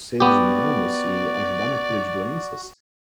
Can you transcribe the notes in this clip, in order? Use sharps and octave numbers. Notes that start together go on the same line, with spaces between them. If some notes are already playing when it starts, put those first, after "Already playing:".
B3 F#4 G4 D5